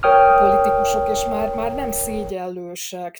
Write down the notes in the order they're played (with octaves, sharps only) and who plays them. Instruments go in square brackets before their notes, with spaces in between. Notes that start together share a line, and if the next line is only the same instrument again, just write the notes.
[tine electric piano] A#4 C#5 G5 D#6 F6